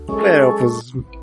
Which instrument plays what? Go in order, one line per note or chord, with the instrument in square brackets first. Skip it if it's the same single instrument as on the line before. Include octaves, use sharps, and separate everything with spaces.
[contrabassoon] F#2 [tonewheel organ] G#3 [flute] A4 [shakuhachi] C#6